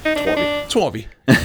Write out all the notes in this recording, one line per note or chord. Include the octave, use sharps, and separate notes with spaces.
D#4
D4
D#4
D4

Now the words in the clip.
tror vi. Tror vi.